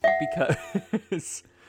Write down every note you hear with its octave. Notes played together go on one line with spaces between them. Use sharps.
E5 F#5